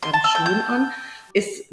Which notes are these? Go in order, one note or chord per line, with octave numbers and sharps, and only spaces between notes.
C6
A5
E6
G5
G6